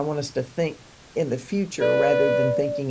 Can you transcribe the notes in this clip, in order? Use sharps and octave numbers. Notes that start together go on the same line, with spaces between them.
B4 D5